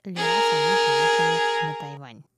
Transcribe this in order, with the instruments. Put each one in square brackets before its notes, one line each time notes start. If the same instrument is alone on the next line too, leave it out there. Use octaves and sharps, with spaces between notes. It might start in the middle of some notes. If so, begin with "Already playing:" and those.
[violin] G#4 A#4